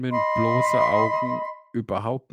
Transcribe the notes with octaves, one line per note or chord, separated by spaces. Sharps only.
D#5 B5 C6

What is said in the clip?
mit bloßen Augen überhaupt